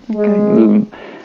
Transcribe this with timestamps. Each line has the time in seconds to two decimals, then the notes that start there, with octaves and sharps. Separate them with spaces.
0.14 G#3